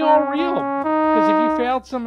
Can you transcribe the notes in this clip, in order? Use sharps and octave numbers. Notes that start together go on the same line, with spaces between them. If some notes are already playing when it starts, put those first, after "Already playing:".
Already playing: C#4
C#4
D#4